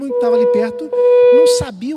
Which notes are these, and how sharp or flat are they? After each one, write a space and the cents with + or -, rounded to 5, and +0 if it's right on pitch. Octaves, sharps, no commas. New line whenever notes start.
B4 -20
B4 -10